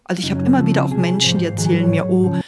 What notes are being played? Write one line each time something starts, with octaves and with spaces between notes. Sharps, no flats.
F4
F#2 C#3 F#3 D#4
C#4
A#3
C#2 C#3 F3 C4
C2 C3 F3 G#4
G#2 F3 C5
G#2 D#3 F#3 G#4
A#4
C#5
G#2 F#3
C#3 F3